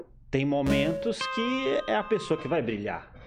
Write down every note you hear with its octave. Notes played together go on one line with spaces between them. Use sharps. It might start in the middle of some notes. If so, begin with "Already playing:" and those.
C2 G#3 C#5
C5 D#6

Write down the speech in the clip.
tem momentos que é a pessoa que vai brilhar.